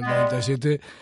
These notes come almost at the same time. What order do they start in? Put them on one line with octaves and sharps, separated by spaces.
B3 G#3 G3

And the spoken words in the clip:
el 97